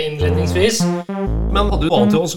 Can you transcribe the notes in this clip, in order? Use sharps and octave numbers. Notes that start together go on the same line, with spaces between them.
F2
F3
G3
A1
G#3